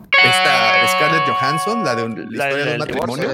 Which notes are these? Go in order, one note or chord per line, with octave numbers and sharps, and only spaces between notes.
C#5 F#5